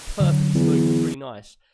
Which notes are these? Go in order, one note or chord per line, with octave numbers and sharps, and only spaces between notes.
D3 F#3
E2